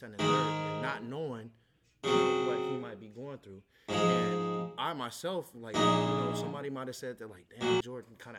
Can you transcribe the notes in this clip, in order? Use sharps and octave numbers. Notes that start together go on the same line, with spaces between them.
G#2 D#3 G#3
C#3 F#3 C4
G#2 F3 G#3
A#1 A#2 G#3 D#4
A#2 F#3